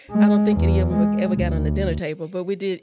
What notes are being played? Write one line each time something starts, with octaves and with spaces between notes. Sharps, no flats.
G#3
E2
G#3
D2